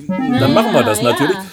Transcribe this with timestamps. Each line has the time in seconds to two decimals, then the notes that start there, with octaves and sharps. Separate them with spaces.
0.09 F#3
0.19 C4
0.28 B3
0.38 A#2
0.47 A#3